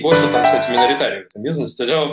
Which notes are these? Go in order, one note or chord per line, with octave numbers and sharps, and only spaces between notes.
G2 D3 B4 D5
F#5
E5 G5
F#5 A#5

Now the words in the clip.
Гоша там, кстати, миноритарий в этом бизнесе.